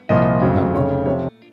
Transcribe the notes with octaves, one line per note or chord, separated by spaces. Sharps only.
C2 A#2 F3 D#5
F1 F2 C#3 F#3
F1 F2 C#3 C#5
C3 F3 C#5